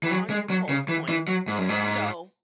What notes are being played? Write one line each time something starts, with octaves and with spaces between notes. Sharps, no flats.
E3
F#3
G#3
F#3
C#3
E3
E3
F#3
G#2
F#2
G#2